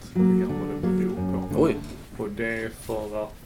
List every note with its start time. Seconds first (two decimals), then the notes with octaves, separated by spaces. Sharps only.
0.15 F#3 A#3
0.49 D3
0.83 F#3 A#3
1.16 F#2
1.50 D3 A3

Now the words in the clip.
lite grann vad det beror på. Oj! Och det är för att